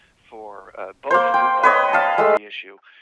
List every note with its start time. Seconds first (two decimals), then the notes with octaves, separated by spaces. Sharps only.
1.11 A#3 C5
1.34 G5
1.63 B4 C#5 D#5
1.93 F5 A5
2.18 G#3 A3